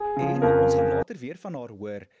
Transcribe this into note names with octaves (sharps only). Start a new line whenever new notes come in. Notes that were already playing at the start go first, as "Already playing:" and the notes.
Already playing: G#4
C#3 F3
F2 A#4